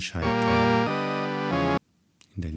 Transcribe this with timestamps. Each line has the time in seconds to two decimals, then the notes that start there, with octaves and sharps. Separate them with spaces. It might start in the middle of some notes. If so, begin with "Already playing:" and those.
0.22 A#2 G3 A#3 C#5
0.47 C#5
0.54 D5
0.86 D3 G3 B3 D#5
1.51 E2 C#3 F3 G#3 C#4